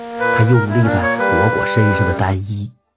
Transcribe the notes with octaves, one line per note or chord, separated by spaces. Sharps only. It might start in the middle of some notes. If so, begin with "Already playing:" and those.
Already playing: A#3
A#2 B4
B4
A#2 A#4
E4
C#4
A#3 D4
C#5
G3 B4
G3
F#2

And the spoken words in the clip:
他用力的裹裹身上的单衣。